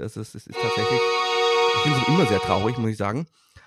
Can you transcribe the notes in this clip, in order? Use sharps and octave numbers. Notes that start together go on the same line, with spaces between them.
F#4 A#4 A#5 C#6 D#6